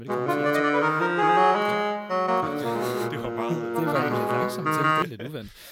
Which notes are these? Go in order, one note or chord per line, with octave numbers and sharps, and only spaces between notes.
B2 G#3
D3 F4
D5
D#5
D5
B4
D#3 A#4
F3 A#4
D#3 G#4
F3
F#3
G#3
F#3
F#3 A#3
D#3
D3
A#2 A#3
G#3
B2
G#3
A#2
A#2
A#3
A#3
D4
D#3
B3
D3
B2 G#3
B2
D#3
D#3